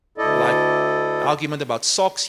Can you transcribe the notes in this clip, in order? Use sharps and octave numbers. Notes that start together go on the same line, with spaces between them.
D2 E4 A4 D5 D#5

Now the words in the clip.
like argument about socks.